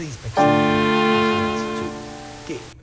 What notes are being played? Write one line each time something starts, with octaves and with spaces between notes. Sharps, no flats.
D3 A3 F4 D5 G5